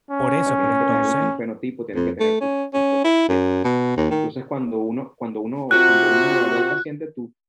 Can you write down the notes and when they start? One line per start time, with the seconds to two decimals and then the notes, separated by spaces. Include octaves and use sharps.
0.11 C#4
1.95 F2
2.20 A3
2.41 C#4
2.74 C#4
3.04 E4
3.28 F#2
3.64 B2
3.97 D#2
4.11 D#3
5.71 C3 F4 F#4 F#6